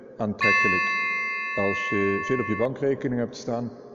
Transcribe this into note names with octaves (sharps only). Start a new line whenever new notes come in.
C#6 A6 C7 E7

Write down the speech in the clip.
aantrekkelijk. Als je veel op je bankrekening hebt staan,